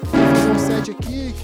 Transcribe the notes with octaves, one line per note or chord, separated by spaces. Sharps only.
D#2 C#3 G3 C#4 E4